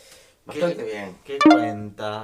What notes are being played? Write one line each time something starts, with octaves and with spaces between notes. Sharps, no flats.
D#4 D5 F5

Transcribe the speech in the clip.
bastante ¿Qué- bien. ¿Qué cuenta?